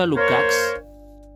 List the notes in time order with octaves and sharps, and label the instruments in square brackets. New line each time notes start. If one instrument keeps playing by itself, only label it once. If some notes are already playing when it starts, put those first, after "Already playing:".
[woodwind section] A#3 A#4 C5 C#5